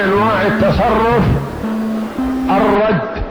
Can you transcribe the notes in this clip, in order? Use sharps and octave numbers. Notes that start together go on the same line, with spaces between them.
A2
A3
B1
C#3
D1
A3
C4